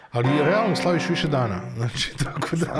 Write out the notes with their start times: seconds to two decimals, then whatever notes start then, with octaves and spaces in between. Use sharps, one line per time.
0.24 A#2 D3 F3 F#3 C4 F#4 A#4 C5